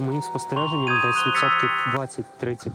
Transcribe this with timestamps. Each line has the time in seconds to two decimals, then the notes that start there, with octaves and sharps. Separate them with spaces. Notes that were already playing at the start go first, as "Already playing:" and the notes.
0.10 A#5
0.56 C6 C#6 F7
0.87 D#6 G6 G#6 D#7
1.15 C6 D#6 F#6 D#7 F7 G7
1.35 E6 F#6 G#6 A6 B6 C#7
1.52 E6 G#6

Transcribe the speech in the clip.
моїм спостереженням, десь відсотків 20-30